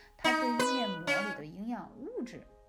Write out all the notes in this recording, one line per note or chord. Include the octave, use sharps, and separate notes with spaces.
D#4
B4
C#4